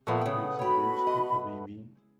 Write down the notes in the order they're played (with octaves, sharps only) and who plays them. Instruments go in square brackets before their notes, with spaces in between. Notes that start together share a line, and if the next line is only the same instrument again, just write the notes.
[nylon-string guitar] A#2 F3 [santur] A3 B3
[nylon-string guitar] C#3 G5 [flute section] D#6
[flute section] F#4 B5 [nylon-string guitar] C#5 G5
[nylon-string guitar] D#5